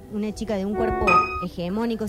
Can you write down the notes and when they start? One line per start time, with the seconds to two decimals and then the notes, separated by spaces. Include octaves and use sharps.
0.73 C#2 A3 F#4
1.07 D#6 D#7